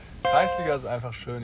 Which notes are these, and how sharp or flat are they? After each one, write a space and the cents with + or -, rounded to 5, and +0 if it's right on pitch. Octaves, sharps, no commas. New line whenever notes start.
C5 +0 F5 +15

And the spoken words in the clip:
Kreisliga ist einfach schön.